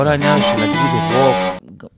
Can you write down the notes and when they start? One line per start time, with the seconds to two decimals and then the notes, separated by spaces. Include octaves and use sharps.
0.21 G2
0.36 G#3 D5
0.58 D4
0.73 E3
1.10 F#2